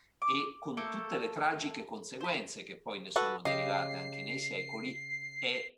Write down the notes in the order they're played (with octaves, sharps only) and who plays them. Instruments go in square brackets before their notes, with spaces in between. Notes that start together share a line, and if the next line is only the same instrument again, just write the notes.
[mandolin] D6
A3 A#3 A4 G6
C5 B5
[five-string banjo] F#4 A4 B4
[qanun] C#3 G4 F5 [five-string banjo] D#5 [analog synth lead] C7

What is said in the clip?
e con tutte le tragiche conseguenze che poi ne sono derivate anche nei secoli, è